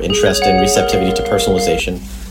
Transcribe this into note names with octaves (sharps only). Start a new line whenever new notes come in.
G#4
C#5
F#5
G#4
A#4
F5
A#4
F5
A#4
F5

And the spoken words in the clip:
interest in receptivity to personalization.